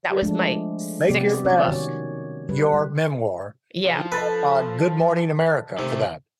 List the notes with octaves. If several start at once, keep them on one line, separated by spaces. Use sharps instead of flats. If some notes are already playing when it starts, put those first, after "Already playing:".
F3 G#3 A3 D4
C3 G3 B3 G4 D5
C#4 D5
D#3 F#4 C#5
G3 B4
G3
F3
A4 B4 A5 B5
C3 D#3 A3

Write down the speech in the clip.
That was my Make Your Mess book. Your Memoir. Yeah. On Good Morning America for that.